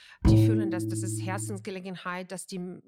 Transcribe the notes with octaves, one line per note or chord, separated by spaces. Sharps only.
A2 D#4